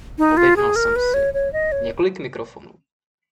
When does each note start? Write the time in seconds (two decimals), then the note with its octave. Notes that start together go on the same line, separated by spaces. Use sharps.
0.18 D#4
0.37 F4
0.56 G#4
0.76 A#4
0.96 B4
1.14 C#5
1.34 C#5
1.53 D#5
1.72 C#5